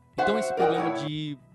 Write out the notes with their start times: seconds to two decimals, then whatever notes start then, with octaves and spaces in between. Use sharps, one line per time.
0.18 F#4 C5 E5 F#5
0.57 A#4 D5 D#5 F#5 G5
0.76 A2 E4 C#5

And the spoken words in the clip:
Então esse problema de,